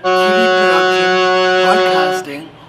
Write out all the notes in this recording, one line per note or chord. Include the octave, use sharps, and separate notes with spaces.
F#3 C#5 F#5